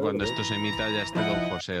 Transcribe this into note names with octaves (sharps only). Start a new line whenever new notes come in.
E3 A#5
F3 D#4 E4 D#5 F#5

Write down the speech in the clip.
cuando pero- esto se emita ya esté Don José